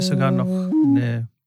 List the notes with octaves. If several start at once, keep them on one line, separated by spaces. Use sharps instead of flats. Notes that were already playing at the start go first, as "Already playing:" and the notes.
Already playing: F#3
D#4
C#4